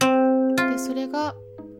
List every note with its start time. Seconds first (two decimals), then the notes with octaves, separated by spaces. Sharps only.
0.01 C4
0.58 F4